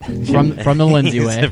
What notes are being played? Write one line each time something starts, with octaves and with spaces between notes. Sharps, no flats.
E1
E2 B2 G#3 C#4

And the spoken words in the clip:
From from the Lindsey way.